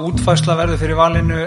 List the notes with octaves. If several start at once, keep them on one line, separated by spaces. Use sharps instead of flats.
D1 A#1 G#2 B3
A#2 D#3
G1
F1 D#2 A2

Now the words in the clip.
útfæsla verður fyrir valinu